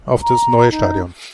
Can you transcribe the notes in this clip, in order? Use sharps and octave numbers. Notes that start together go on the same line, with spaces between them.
A#5
D#4